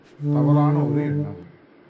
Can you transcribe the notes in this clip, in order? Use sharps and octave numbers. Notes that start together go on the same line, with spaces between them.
D3